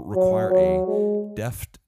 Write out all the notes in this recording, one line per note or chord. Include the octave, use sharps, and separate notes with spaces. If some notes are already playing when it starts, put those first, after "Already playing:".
F#3
F#3
G#3